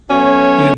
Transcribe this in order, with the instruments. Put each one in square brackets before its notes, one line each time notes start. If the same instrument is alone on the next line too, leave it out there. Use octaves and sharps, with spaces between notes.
[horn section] B2 F#3 A3 C#4 C#5